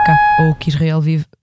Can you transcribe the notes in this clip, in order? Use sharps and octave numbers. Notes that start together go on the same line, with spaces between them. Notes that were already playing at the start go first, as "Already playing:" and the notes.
Already playing: G#5